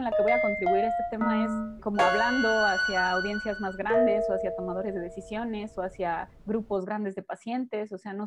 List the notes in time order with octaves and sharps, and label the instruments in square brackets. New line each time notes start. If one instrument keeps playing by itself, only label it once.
[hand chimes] D#5
C7
F5
A3
[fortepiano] C#5 F5 [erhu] F#6
[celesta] A#4 E5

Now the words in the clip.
en la que voy a contribuir a este tema es como hablando hacia audiencias más grandes o hacia tomadores de decisiones o hacia grupos grandes de pacientes, o sea, no